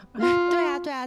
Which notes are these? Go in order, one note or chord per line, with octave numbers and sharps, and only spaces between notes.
F4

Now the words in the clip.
对啊，对啊。